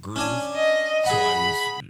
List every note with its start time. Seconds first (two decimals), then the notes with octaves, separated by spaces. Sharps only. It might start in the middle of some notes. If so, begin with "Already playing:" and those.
0.16 C#4 D4 G#5
0.55 D#5
1.06 G#4 F#5 B5